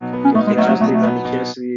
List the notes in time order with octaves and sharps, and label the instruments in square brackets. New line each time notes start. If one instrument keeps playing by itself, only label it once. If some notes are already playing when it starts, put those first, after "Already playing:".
Already playing: [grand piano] B2 F#3 B3 D#4
B3
[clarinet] C#4
[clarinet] A3 [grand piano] D#4
[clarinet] G#3
[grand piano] F#3 [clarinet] A3
[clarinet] A3
[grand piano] B2 [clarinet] A3
[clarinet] A3
[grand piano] B3
B2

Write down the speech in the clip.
Και χρειάζεται ιδανικές